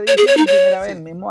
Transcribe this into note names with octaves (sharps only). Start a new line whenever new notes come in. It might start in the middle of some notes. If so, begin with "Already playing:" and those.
C#5
G#4
C#5
D#4
C#5